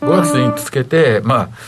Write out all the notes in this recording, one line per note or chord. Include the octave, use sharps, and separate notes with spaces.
D4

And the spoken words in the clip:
5月につけて、はい、まあ